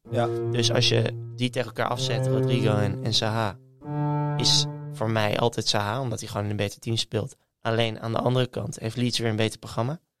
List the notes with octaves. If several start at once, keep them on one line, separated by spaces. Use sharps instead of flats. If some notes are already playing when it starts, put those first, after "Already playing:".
A#2
C3
D3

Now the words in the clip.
Ja. Dus als je die tegen elkaar afzet, Rodrigo en, en Zaha, is voor mij altijd Zaha, omdat hij gewoon in een beter team speelt. Alleen aan de andere kant heeft Leeds weer een beter programma.